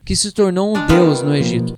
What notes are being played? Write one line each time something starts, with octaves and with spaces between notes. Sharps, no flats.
G#3 D4
D#3 G3 B3 F4
B2 F3 A#3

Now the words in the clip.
que se tornou um deus no Egito.